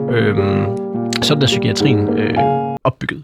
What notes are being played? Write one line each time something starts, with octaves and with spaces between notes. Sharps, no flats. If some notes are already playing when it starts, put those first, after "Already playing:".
Already playing: A#2 C#3
A#3
G3
G3
A#2
A#3
G3
G#2
A#3
C#3 F5 G#5